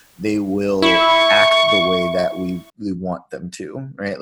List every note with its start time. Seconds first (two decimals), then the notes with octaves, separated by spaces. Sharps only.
0.82 E4 C#6